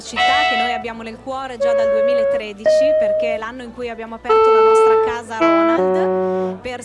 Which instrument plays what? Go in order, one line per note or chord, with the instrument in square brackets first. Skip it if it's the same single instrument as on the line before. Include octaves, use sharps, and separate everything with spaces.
[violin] E5 F#5
[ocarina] C#5
[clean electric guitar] D#5
[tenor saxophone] A4
E4
F#3